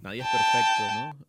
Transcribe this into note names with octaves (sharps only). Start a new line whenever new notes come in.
G5 A5